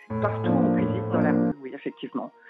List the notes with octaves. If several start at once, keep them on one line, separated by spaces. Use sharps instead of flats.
A2
F3 A#3 D4
A2
F3 A#3 D4